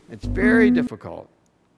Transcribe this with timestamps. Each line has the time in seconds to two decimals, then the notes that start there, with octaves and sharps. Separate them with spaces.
0.23 G1
0.42 B3